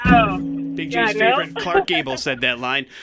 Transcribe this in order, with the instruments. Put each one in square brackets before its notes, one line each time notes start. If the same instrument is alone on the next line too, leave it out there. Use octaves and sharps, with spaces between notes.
[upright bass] E3 C#4